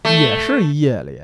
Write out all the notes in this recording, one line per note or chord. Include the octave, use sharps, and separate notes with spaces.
A3